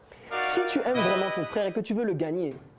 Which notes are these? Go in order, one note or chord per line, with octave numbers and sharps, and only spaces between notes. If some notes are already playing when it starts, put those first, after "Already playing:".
D#4 F#4 A#4 D5 F5
E4 G4 B4 D#5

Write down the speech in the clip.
Si tu aimes vraiment ton frère et que tu veux le gagner,